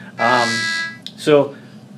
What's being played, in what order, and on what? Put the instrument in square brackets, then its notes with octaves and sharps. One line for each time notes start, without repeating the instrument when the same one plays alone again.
[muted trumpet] E4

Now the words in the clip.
Um, so